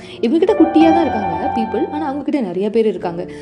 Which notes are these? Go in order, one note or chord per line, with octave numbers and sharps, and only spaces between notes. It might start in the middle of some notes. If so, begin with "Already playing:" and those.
Already playing: A#2 F#3
D5
F#5
G5
F#2 F#3 G5
A5
F#5
G5
A5
A5
G5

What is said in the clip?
இவங்ககிட்ட குட்டியாக தான் இருக்காங்க பீப்புள் ஆனால் அவங்கக்கிட்ட நிறைய பேர் இருக்காங்க.